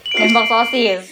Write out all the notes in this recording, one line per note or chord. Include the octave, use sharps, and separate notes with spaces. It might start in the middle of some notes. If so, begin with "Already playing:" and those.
F#7
D7
C7